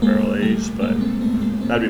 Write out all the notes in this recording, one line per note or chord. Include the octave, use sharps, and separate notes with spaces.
G#3 A#3
G3 A3
G#3 A#3
A#3 C4
A3 B3
G#3 A#3
A#3 C4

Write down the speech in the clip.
barrel aged. But that'd be